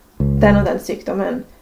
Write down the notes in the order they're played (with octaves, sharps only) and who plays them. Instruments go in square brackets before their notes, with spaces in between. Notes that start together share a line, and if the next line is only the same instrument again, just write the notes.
[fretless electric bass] C#2